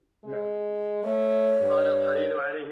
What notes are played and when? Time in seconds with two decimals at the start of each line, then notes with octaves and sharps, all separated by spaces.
0.24 G#3
1.04 A3 C#5
1.61 G2